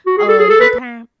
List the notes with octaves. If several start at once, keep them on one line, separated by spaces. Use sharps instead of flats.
F#4
G#4
A4
G#4
A4
B4